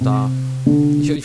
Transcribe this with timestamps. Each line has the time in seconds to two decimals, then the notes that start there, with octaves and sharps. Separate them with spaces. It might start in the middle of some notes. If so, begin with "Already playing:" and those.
0.01 C3
0.66 D3